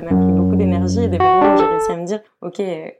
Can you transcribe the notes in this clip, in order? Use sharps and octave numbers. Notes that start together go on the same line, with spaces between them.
F#2
F#4
D4 G4
A4